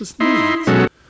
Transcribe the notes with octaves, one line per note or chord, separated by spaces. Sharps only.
D#4 E4 C6
B2 F#3 G#3 C#4 F#4 A4